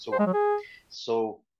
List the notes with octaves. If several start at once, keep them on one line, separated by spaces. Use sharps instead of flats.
C5
G#3
F#3
G#4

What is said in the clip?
so on. So,